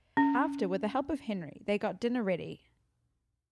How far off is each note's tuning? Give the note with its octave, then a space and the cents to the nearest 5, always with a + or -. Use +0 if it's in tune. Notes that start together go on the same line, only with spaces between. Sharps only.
C#4 +20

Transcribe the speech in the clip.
After, with the help of Henry, they got dinner ready.